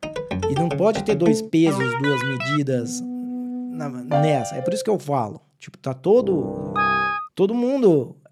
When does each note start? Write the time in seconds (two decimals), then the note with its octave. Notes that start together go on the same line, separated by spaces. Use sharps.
0.03 D#4
0.16 B4
0.31 F#2
0.43 A4
0.56 G4
0.71 C#3
0.96 C2
1.09 C#3
1.26 A3
1.66 G3
1.80 A#4
2.04 B4
2.21 B4
2.40 E5
2.71 B3
4.11 D5 F5 G5
4.63 C5
6.18 C2 G2
6.76 G#5 D#6